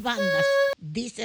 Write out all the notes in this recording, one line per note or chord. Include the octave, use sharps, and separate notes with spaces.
C#5